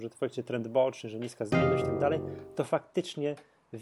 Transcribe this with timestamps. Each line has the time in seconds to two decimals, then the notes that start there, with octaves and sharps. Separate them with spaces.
1.52 F#1 F2 C3 E3 G4 D#5 F5